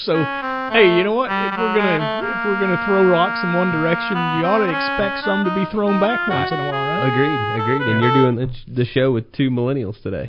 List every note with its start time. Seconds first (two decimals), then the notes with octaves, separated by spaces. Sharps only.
0.14 C#4
0.42 C4
0.70 A3
1.28 G3
1.51 G3
1.57 F#3
1.78 G#3
1.99 A3
2.21 A#3
4.15 B3
4.43 C4
4.67 C4
4.71 C#4
5.01 C#4
5.22 D4
5.44 D#4
5.87 D#4
6.08 F4
6.30 F#4
6.51 F#4
6.72 G#4
7.58 A4
7.80 B4
8.01 A4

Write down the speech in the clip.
So. Hey, you know what? If we're gonna if we're gonna throw rocks in one direction, you ought to expect some to be thrown back once I- in a while, right? Agreed, agreed. And you're doing the, the show with two millennials today.